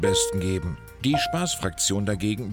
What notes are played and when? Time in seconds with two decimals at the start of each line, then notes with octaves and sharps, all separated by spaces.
0.03 A#4
1.14 F5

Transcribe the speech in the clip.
Besten geben. Die Spaßfraktion dagegen